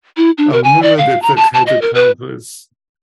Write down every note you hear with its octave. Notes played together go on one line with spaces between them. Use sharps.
E4
D4
A#4
G#5
D5
F5
A#5
A5
A5
D#5
A#4
B4